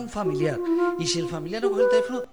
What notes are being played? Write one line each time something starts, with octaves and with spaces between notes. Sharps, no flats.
F#4
F4
F4
E4
F4
F4
G4
B4